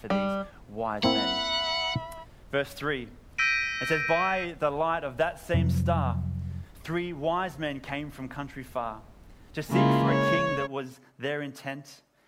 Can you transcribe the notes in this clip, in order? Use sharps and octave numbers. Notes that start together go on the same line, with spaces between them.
G3
A#3 C4 E4 E5 F#5 B5
E6 G6 A#6 B6 D7 D#7
F2 C3 F3 F#3
C#3 G#3 A#3 E4 F4
C#5